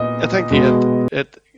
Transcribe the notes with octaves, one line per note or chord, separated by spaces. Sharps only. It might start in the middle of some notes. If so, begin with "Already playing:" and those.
Already playing: A#2 B3 D#5
B2 G#3 B3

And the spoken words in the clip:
jag tänkte ge ett, ett,